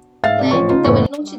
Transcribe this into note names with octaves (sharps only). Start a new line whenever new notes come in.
G#2 E5 F5 A6
C3 D5
A1 F3 C#5 C#6
C#3 D#4 F4
F#1 A2 E3 B3 C#6